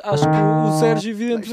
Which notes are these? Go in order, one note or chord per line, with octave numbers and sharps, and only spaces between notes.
D3
D#3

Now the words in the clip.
Acho que o Sérgio, evidentemente.